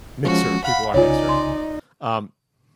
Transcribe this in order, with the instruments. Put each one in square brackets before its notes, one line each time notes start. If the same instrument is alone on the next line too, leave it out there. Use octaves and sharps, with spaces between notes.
[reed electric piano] F3 G#3 C#4 [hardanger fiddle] F#4
[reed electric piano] F5 F#5 [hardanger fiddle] B5
[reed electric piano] C2 C#3 G#5 [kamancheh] D#4 [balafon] F4 C#5 [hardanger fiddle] D5
[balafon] C6